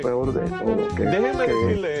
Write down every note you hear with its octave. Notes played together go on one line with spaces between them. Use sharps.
G#1
F3
F#4
A3
G#4
F2
F5
G4
F4
C6
F#2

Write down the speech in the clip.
peor de todo. Que, déjenme decirle